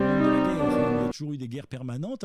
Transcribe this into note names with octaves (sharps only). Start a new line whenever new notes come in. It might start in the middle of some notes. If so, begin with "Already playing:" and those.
Already playing: G3 C4
D#4
D#3 F#3 B3 D4